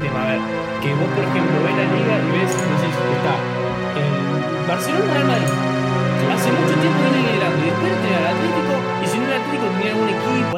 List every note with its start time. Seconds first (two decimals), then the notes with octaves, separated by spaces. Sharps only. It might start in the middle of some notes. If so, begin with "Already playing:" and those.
Already playing: A2 E3 C5
0.71 C3 D#3 F#3
2.01 B2 F#3
2.33 B4
2.65 B4
2.98 B4
3.29 B2 F#3 D#5
4.59 C3 F#3 D#5
5.88 C3 D#3 F#3 C5
7.17 A2 F#3 C5
7.82 A4
8.47 B2 F#3
9.76 A2 E3 A4